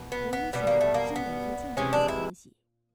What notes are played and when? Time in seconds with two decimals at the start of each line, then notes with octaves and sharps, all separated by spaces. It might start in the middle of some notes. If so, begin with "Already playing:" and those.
Already playing: B2
0.12 B3
0.33 B3
0.53 B2 G3 B3
0.67 A#3
0.81 A3
0.94 A#3
1.16 B3
1.77 C3 E3 G#3 C#4
1.93 D4
2.08 E4